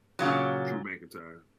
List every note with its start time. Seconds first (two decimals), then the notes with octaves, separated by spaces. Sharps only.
0.19 A#2 C#3 F#3